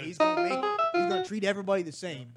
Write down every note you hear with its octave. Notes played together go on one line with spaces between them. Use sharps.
D#4
F4
C4
G#4
E5
F4
F#4